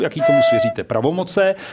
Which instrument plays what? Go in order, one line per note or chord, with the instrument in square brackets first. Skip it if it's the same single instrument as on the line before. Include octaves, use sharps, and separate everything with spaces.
[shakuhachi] E5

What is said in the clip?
jaký tomu svěříte pravomoce